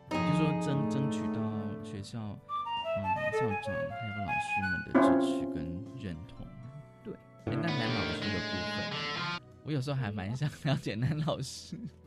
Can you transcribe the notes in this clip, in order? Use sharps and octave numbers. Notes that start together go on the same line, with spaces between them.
F2 D#4 G#4
A2 D3 A3
D6
A#5
E5
A5
D#5
A4
G#5
C#5
F5
G#5
G#5
F#6
C4 C#4 E4 F4
A2 D3
B3
D#3 G4
G#3
D3
F3 F4